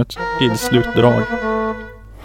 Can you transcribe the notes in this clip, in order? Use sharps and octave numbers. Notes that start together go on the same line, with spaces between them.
F3 A#4
E3
F3
B3 B4
A#3
A#3
A#3
A3
A3
A#3
A3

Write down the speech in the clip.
ett illslukt drag.